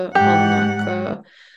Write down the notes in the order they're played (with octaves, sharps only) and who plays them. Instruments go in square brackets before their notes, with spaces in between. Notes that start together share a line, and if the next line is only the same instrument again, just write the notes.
[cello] G#2 F#5 [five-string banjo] G4